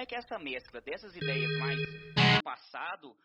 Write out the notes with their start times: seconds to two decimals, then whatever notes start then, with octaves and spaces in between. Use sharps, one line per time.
1.21 D#3 G#4
2.18 C3 E3 G3 G#3 F#4